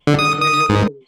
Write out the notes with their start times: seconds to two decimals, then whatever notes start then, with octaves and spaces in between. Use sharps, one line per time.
0.07 D3
0.19 D#6
0.41 D#6
0.69 G#2